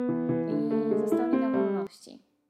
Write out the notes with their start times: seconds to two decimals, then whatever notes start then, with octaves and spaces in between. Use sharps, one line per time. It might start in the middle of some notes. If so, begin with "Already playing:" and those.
Already playing: B3
0.09 E3
0.29 E3
0.50 D3
0.71 A3
0.91 G#3
1.12 E4
1.33 C4
1.53 G3